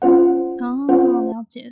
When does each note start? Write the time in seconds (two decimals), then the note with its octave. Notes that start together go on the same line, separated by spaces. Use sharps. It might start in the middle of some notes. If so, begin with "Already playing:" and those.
0.02 C#4 F4 C5 F#5
0.89 C#4 F4 C5 F#5